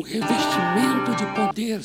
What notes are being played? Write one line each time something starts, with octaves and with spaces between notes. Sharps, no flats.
G3 D4
D#4
D4
C3 D4
G3
G3
G4